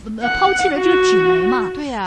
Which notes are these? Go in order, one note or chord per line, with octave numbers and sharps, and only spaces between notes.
F#5
F#4